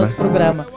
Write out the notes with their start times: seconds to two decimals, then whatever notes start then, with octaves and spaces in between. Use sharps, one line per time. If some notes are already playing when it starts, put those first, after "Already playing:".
Already playing: C5
0.18 D3 F3 G#3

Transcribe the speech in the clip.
nosso programa.